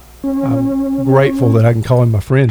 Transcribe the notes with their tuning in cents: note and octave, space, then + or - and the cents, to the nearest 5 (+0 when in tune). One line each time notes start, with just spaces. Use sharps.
C#4 -30